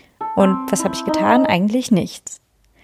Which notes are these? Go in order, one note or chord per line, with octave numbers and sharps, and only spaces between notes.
A4
C4
E4
D#4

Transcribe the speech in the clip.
Und was habe ich getan? Eigentlich nichts.